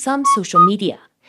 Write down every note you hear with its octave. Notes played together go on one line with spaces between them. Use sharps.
C#6
D#6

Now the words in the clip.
some social media,